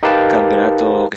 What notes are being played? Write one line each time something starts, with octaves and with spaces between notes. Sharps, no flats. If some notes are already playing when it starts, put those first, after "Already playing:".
D#4 G4 A#4 B4 F5 A5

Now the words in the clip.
campeonato que